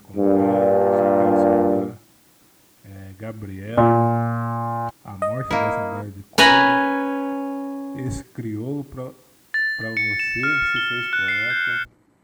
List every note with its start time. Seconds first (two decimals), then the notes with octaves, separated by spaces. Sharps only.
0.17 G2 A#2
3.77 A#2
5.22 D#5
5.51 A#3 E4
6.38 C#4 B4 G#5 A#5 B5
9.54 A6
9.81 A6
9.97 C#7
10.19 E7
10.43 F6
10.76 G7
11.13 F#6
11.28 C7
11.50 G6